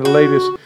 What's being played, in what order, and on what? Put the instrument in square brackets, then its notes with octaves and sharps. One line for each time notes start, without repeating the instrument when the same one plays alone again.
[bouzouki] F#4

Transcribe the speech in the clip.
the latest